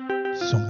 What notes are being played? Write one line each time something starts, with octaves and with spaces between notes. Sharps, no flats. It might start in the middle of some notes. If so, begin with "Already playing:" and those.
Already playing: C4
G4
G4
F4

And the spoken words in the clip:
son